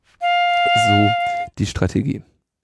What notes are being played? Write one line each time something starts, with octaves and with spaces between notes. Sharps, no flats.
F5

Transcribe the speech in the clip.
So die Strategie.